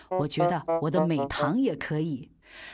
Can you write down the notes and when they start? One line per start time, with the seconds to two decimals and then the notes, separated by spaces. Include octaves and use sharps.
0.11 F#3
0.40 F3
0.68 E3
0.96 D#3
1.17 C#3
1.39 D3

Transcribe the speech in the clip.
我觉得我的美棠也可以。”